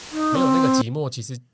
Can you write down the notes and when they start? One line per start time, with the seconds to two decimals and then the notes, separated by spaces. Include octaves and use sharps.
0.12 D#4
0.35 C4